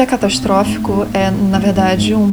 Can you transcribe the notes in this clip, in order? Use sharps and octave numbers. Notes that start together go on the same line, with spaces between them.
B2 C4
A2 C4
G#2 A3
G#2 A#3
A#2
A2 B3
G#2
G#2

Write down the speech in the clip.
é catastrófico, é, na verdade, um